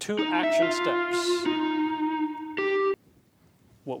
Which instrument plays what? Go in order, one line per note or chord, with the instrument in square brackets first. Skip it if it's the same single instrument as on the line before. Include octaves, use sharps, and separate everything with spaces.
[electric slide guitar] D#4
E5
F4
D#4
G4